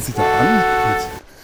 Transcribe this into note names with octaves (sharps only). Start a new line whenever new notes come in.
F#4 A4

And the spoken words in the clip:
sie da an mit,